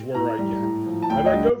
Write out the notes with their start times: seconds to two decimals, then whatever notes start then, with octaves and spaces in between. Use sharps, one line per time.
0.15 A2 A#5
0.38 G3
0.62 A2
0.86 F3
1.02 A5
1.10 D2 G5
1.26 D#5
1.33 D3 G3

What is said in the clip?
where I get. And I go